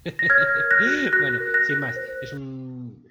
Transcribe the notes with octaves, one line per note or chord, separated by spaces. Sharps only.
A#6
C#5 F6 G#6
A#4
F#6 A#6
F#4
F#4 F#6 A#6
A#4
F#6 A#6
A#4
C5